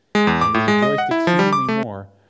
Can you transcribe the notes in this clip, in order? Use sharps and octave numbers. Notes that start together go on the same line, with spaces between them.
G#3
E2
D6
A2
G#3
D#5
F#5
E4
F3
G3
D6
A3